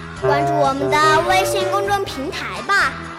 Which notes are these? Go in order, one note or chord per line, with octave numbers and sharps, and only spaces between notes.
C3
C#3
C3
C3
A#2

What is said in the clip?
关注我们的微信公众平台吧，